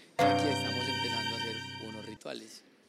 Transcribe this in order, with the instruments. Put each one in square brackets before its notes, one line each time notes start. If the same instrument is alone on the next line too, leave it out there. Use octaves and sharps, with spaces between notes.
[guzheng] G2 C3 F#3 [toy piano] B4 [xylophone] F5 [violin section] A#5 G6 D7